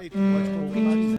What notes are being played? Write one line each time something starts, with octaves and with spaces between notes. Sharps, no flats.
G3
A3